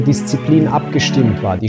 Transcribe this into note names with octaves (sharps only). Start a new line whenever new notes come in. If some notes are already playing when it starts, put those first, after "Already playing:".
Already playing: B2 G#3
D6
D3 F#3 A3 E6
F6